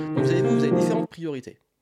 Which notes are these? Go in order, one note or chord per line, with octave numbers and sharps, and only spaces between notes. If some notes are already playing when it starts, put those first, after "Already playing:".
Already playing: D#3
C3
A#3
D#3 F3